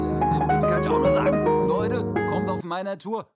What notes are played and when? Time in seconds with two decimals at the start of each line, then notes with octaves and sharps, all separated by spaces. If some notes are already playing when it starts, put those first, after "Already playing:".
Already playing: D#2 D#3 G#3 F#4
0.13 D#3
0.21 G#5
0.31 D#2
0.41 G#5
0.49 G#3 F#5
0.63 D#5
0.68 F#4
0.77 C#5
0.86 D#3 A#4
1.04 D#2 C#5
1.23 G#3 C#5
1.32 D#5
1.41 F#4 A#4
1.60 F#3
1.79 G#2
1.97 A#3
2.15 G#2 G#4
2.34 F#3